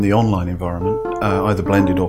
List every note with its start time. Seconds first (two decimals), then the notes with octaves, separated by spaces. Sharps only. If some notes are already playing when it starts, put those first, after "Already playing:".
0.81 A4
1.05 F4
1.27 A4
1.66 D4
1.79 C#4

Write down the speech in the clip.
the online environment, uh, either blended or